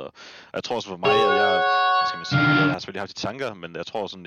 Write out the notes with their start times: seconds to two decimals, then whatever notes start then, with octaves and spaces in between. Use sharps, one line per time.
1.05 G#4 C#5 G5
1.29 F#5
2.32 D3 D#3 F5